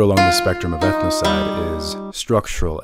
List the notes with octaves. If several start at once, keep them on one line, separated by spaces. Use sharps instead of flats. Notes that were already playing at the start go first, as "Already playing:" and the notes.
F4
D#4
G3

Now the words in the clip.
along the spectrum of ethnocide is structural